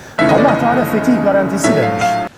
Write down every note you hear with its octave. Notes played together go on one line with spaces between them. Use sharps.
F1 D#2 C#3 E3 A3 E5
D#5
D5
D#5
A#1 A2 F#3 A3 E5
F5
F5